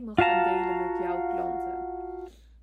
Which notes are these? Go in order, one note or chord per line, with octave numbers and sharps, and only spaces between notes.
F4 F#4 F5 A5 A#5